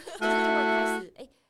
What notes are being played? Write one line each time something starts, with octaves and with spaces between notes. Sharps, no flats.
A3 E4 F#4